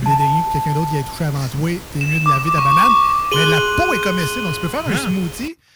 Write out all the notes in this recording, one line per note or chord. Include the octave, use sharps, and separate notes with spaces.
A5
E7
D6
C#6
C#6
G#4 C6 F#6 D#7 F#7 G7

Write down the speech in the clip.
dédaigné que quelqu'un d'autre y ait touché avant toi, t'es mieux de laver ta banane. Mais la peau est comestible, donc tu peux faire un Ah. smoothie,